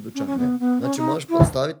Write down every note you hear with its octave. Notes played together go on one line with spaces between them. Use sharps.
C#4
C#4
B3
B3
C#4
D#4
E4